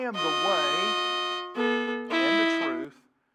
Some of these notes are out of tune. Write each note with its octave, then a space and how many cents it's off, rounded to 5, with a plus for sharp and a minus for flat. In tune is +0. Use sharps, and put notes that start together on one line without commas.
F4 +45 D#5 +0
B3 -40 A4 -30
E4 +0 D#5 +0